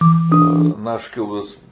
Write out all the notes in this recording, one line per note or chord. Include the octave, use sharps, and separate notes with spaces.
E3 D6
D4 D#6